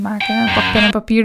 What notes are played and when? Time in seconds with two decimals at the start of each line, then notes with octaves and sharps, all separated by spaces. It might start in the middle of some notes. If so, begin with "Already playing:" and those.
0.21 G5
0.48 F#2
0.76 A#3